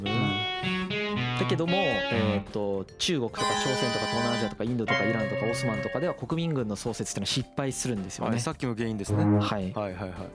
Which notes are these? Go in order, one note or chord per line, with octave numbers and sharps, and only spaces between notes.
F#4
F#3
G#3
B2
C#4
G2
G#3 G5 B5 F#6 A6
C3 C#5 F5 C6 A#6 C#7
G#2